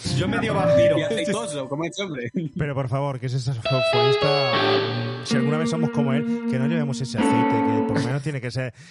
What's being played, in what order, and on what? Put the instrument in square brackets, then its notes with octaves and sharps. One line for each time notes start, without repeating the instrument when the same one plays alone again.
[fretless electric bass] C2 G2 F3
G1 B2 C#4
[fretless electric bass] A1 D3 E3 [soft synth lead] D5
[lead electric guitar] E5
G#4
C#5
D3 G4
[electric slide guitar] A#3
A#3 B3 C#4 A4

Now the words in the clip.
Yo medio vampiro. Y aceitoso, como este hombre. Pero por favor, que ese saxofonista, mm, si alguna vez somos como él, que no llevemos ese aceite, que por lo menos tiene que ser,